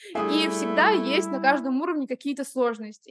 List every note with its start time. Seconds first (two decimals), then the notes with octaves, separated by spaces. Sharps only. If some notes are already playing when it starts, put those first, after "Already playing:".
0.15 G3 A3 D4 E4 G#4 E5 D#6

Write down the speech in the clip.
И всегда есть на каждом уровне какие-то сложности.